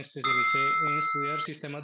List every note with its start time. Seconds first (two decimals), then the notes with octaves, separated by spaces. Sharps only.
0.24 D#6 E6 C7